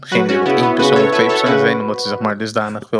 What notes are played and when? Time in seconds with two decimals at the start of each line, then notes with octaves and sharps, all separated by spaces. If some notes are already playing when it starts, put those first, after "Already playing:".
0.12 F#3 F#4 B4
0.29 C#4 F#4
0.46 C#3 B3 E4
0.63 B3
0.79 C#3 F#4 B4
0.96 A4 C#5
1.12 B4 E5
1.29 A4 C#5
1.46 C#3 F#4 B4